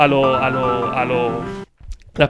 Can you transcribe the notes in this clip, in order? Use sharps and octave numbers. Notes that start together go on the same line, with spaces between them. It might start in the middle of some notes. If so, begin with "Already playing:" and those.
F3
A3 D6
E6
A#2
F6
G3 E6
D6
C3 E6
A3 D6
E3
F3
C3
G3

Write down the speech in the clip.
a los a lo, a las